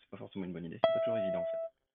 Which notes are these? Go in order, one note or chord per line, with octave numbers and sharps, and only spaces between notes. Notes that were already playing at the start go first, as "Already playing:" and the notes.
E5